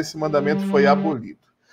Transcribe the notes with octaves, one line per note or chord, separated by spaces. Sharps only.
G3